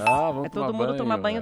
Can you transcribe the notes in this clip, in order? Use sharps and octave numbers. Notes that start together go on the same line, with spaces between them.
A5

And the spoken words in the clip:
Ah, vamos é todo mundo banho, tomar banho é.